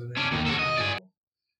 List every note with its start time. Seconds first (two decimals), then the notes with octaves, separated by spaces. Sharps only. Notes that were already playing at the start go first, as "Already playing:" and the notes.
0.17 C#4 D4
0.32 D#2 D#3
0.46 F#4 A4
0.59 D#5
0.77 D5 G#5